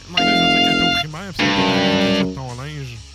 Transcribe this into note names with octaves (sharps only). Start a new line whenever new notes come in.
F1 F5
D2 G2
F#2